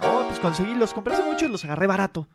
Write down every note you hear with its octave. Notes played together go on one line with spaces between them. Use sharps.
A#3 E4 G4 A#4 C#5 F#5
D#4 G4 F5
D#7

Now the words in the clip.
Oh, pues conseguí, los compré hace mucho y los agarré barato.